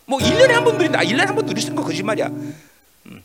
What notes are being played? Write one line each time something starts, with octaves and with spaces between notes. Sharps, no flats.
B2 D3 D4 D#4 F#4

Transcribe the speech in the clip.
뭐 1년에 한 번 누린다. 1년에 한 번 누릴 수 있는 거 거짓말이야.